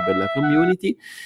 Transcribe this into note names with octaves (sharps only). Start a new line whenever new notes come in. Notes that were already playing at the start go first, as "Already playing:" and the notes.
Already playing: E5
F#5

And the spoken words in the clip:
bella community.